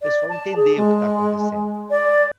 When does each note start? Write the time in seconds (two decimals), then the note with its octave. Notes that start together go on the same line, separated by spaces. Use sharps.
0.01 D5
0.29 A5
0.56 G#4
0.77 G#3
1.90 D5